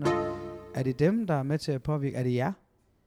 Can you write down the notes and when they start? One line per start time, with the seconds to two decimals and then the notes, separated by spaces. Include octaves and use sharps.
0.04 C#2 G2 F4 A4 D#5